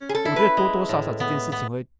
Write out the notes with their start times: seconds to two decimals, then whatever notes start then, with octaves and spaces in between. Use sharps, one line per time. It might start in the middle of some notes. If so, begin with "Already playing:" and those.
Already playing: C#4
0.09 G#4
0.15 A4
0.25 E4
0.36 B4
0.57 G#3
0.89 A2
1.20 B3
1.52 B3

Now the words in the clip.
我觉得多多少少这件事情会